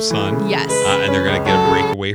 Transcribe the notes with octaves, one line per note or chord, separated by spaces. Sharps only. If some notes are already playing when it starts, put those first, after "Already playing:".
Already playing: A3
E3
C#3
C#3
G#3 B4
C#3
C#4
C#2
F#3 A4
C#3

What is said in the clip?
sun. yes. Uh, and they're going to get a break away